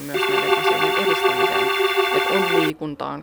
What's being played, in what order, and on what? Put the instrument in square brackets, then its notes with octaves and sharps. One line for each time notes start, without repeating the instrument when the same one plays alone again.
[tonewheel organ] F#4 G4 F5 A5